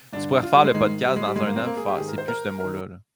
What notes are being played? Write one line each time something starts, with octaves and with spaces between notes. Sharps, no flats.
G2 D3 D4
F4
G3
G#3
G#2 D#3 G#3
G3
G#3
G3
G2 D3 G#3
A#3
C4
A#3
G#4
G4
G#2 D#3 G#4
A#4
C5
A#4
D#3 A#4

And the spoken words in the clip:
tu pourrais refaire le podcast dans un an et faire c'est plus ce mot-là.